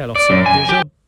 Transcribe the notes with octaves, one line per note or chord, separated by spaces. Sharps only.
D5
F#2
G#5
G4